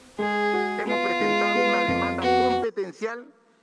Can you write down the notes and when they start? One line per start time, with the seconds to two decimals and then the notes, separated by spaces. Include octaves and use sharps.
0.19 G#3 G#4
0.53 F#4
0.87 B3 F4
1.21 G#3
1.55 B3
1.88 F2
2.22 B3 F#4